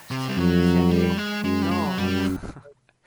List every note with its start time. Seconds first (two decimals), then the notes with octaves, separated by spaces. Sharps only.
0.11 C3
0.29 G3
0.37 F2 F#3
0.91 G3
1.17 G#3
1.44 F#2 G#3
1.62 G3
1.71 G#3
1.86 F#3
1.98 F#2 G3